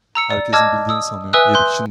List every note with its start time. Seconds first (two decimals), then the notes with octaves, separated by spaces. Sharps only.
0.15 A#5 E6 C#7
0.30 D5
0.53 D#5 A5 D6 E6 F6 G#6
0.89 D#6 E6
1.33 B4 E5 G#5 D#6 E6 F#6
1.54 C6 F#6 G6